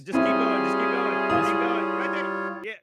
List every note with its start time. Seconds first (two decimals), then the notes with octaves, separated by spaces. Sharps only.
0.13 G3 C4 E4 F4 G4 G#4 C#5
1.30 E4 F5 D#6